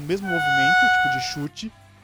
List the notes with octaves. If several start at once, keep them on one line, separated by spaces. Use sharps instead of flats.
F#5